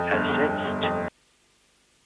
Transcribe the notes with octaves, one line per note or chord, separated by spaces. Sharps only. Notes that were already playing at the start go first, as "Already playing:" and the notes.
Already playing: F2
G1
G1
G1
G1
F2